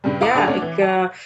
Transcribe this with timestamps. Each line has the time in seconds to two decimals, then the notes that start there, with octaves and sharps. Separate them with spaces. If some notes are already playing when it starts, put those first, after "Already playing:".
0.04 G2 C#3 G3
0.21 E4 F5 A#5 D6
0.35 D#2 D4 G#4 G#5 A5 F7
0.48 A3 C#4 D4 C#5 F#5
0.62 E3
0.82 A5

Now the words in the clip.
ja. Ik, eh,